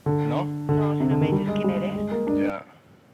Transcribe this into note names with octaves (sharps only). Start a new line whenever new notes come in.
D3
D3
C3
D3
D#3
G3
G#3
G3
G#3
A#3
D4